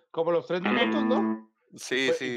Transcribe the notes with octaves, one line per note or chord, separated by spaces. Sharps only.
G#2
B2
A#3
A2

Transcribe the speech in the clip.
como a los tres minutos, ¿no? Sí, Fue- sí.